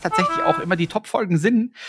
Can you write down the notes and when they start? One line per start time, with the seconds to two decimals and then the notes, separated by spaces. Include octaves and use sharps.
0.12 A4
0.21 D5
0.29 E4